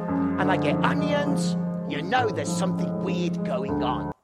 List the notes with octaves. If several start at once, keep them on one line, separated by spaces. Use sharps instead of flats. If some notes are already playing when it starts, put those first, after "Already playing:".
Already playing: F3 G#3
F#2
D3
F3
G#3
F3
G#3
A1
A2
F3
G#3
F3
G#3
D2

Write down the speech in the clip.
and I get onions, you know there's something weird going on.